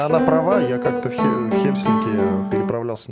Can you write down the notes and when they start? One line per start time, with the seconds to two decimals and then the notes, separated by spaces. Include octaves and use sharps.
0.10 B3
0.18 C4
0.52 B3
0.85 B3
1.18 A3
1.51 G3
1.85 A3
2.18 G3
2.52 G3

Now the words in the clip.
Я- она права. Я как-то в, Хе- в Хельсинки переправлялся